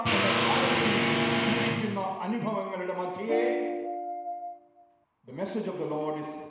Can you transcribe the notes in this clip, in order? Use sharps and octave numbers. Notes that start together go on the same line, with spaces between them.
A#2 E3
D4 F4 D5 F5 F#5